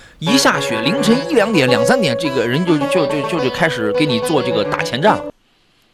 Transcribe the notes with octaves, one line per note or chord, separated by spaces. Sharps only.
C#3
B2
C#3
B2
C#3
D3
F#3
E3
A3
B3
C#4
E4
E4
D4
C#4
G3
A3
A3
B3
B3
A3
B3
F#3
E3
D3
E3
D4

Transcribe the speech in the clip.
一下雪，凌晨一两点、两三点，这个人就就就就就开始给你做这个打前站了